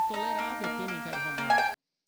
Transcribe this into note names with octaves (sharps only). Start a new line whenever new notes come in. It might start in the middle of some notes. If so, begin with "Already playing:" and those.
Already playing: A5
D#4
A#3
A#3
A#3
A#3 G5
A#3
G#5
G5